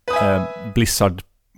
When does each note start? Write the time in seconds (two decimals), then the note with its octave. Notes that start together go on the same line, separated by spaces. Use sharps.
0.08 B4
0.10 D#6
0.13 G#5
0.16 E5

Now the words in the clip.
eh Blizzard